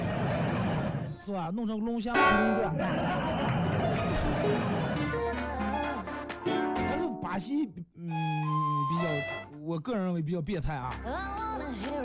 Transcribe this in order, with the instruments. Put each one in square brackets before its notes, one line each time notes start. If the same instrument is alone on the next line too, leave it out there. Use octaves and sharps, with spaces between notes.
[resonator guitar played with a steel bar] A2 C#4 D4 F#4 G4
[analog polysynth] C#3
G2
F5
D#6
D4
G#4
B4
D4
A#4
B3
G#3
G#5
[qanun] F#3 A3 D4 E5
[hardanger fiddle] G#5
C6
E5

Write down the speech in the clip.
是吧？弄成龙虾窟窿转。然后巴西，嗯，比较，我个人认为比较变态啊。